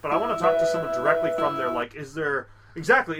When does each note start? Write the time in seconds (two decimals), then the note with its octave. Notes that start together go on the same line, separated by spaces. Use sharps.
0.11 E4
0.42 B4 E5
0.74 E4
1.05 B4 E5
1.38 E4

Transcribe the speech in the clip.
But I want to talk to someone directly from there. Like, is there exactly?